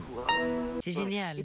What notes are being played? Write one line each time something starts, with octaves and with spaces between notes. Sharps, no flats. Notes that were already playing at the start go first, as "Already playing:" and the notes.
E3 B3 E4 B4 A#5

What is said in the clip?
beaucoup. hein. C'est génial.